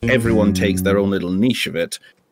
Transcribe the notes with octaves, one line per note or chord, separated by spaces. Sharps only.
A#2
F#2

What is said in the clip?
everyone takes their own little niche of it.